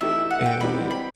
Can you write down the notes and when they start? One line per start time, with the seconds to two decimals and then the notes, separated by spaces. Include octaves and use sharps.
0.01 E3 A3 D#4 G4 E5
0.30 F#5
0.46 G5
0.61 E3 G3 C4 D#4 G4 B5
0.91 B5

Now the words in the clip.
Eh,